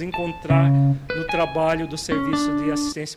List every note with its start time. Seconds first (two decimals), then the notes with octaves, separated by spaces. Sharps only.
0.14 A5
0.50 C#3
1.10 B4
1.29 G#5
2.12 C#4
2.33 D4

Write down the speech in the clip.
encontrar no trabalho do Serviço de Assistência